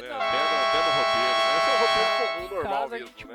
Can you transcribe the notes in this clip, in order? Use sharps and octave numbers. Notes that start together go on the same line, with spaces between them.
G#3 E5 G5 C#6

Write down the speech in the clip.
Não, até, não, no, até no roteiro, né? Esse é um roteiro casa, comum, normal casa mesmo, a gente né?